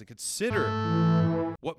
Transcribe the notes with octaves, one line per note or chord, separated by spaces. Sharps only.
G#2 A3
E3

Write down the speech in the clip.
and consider what